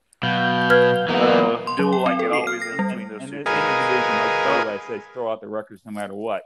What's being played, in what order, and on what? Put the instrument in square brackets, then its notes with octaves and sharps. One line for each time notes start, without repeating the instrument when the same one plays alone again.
[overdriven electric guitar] B2 [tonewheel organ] F#3 F5 G6
[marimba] B4 F6 G#6
[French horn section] G#2 A#3 B3 [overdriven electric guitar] E3 D#4 [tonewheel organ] F#3
[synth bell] C6
F#3
G5
C4
A4
C7
F6
A#6
G3
[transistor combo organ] G#4 A#4 B4 D#5 F5 G#5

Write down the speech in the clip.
Uh, duel like it Yeah, always is and- between those and two in, teams. In the division, like Oh. everybody says, throw out the records no matter what.